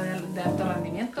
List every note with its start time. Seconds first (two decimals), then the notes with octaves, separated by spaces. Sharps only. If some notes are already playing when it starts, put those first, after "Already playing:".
Already playing: C3 D#3 A#3 D#4
0.45 G2 D3 F3 A3 D#4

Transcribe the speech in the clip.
de, de alto rendimiento.